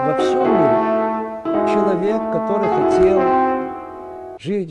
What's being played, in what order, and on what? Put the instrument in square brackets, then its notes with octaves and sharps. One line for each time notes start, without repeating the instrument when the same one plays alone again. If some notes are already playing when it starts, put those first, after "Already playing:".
Already playing: [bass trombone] C4
[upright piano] D#4 F#4
F#4
[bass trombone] A3 [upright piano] E4 G#4
[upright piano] E4
[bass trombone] G#3 [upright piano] D#4 F#4
[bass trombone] A3
[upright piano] G#4
F#4
E4
D#4 F#4
[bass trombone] C4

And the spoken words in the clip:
во всем мире человек, который хотел жить